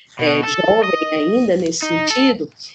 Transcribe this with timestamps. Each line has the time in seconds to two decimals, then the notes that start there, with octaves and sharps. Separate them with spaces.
0.19 B2
0.44 A4
0.83 D#5
1.83 D#4
2.11 A4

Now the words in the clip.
é jovem ainda nesse sentido,